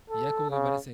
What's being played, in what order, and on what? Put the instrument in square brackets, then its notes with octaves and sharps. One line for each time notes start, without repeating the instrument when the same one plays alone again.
[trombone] A4
C#3